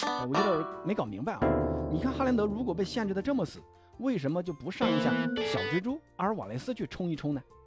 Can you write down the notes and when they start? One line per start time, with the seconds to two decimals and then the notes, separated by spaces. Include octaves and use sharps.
0.03 B3 D4
0.34 G3 E4 F#4 A#4 D5
1.42 D#2 B2 D3 C4 E4 F5
4.82 E3 A#3 C5
5.06 B3 F#6
5.37 G#4 A4 D5
5.57 B3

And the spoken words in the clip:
哎，我有点没搞明白啊。你看哈兰德如果被限制的这么死，为什么就不上一下小蜘蛛阿尔瓦雷斯去冲一冲呢？